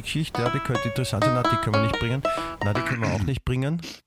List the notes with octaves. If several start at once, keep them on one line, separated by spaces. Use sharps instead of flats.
B3
E4
C#5
D#4
E4
C#4
A#4
E5
E3
A#5
E3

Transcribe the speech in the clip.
Geschichte, ja, die könnte interessant sein, na, die können wir nicht bringen, na, die können wir auch nicht bringen.